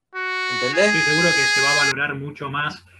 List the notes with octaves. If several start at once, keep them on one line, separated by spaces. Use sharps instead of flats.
F#4
G#4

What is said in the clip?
¿Entendés? Estoy seguro que se va a valorar mucho más